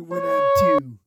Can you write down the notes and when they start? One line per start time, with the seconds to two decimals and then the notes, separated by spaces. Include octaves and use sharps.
0.12 C#5